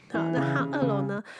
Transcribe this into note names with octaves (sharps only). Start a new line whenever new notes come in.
E3
C#3
C#3
C#3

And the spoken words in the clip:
好，那它二楼呢，